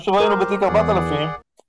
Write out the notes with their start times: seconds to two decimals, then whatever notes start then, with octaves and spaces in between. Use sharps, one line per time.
0.20 G4 A#4 C5
0.68 E2 G#4 D5 F#5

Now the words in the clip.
שראינו בתיק 4000,